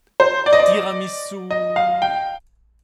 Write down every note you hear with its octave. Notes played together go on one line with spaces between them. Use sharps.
C5
D5
D#5
D5
D#5
F5
G5